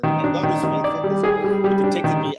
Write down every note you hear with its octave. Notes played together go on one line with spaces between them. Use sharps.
D#3
D4
D#3
D#3
D5
G3
G#4
G3
G3
D4
D#3